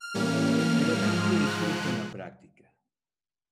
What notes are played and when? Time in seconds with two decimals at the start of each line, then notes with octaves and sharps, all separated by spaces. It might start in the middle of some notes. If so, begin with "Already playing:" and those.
Already playing: F6
0.14 A2 E3 G3 A#3 C#4
0.59 F6
1.02 G#2 F3 G#3
1.46 F#6